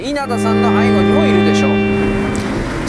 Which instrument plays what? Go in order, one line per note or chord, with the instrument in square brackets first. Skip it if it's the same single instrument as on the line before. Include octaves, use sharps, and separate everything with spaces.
[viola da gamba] G#2 G4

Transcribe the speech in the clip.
稲田さんの背後にもいるでしょう。